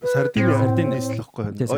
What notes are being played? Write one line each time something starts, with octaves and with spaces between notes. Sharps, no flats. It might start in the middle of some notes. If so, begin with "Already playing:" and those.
B4
A2 C4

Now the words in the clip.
Сардини. нийслэхгүй.